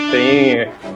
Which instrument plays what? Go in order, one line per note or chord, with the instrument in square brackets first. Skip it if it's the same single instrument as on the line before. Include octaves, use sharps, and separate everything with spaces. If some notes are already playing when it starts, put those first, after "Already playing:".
Already playing: [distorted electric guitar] D4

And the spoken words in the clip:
Tem,